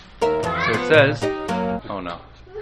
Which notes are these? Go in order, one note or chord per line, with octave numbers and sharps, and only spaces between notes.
D#2 A#4 E5
F2 E3
F3 B3
A#2 C#3
D#4 G4 D#5
F#2 F#3 A#3